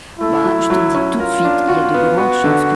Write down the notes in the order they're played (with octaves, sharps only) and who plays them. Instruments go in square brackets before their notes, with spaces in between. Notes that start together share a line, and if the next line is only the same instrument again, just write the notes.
[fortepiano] A3 [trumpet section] E4
[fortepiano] F#3
F#3
C#4
[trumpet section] F4 [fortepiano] A#4
[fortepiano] D4
F#4
B3
[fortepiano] B3 [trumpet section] F#4
[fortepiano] D3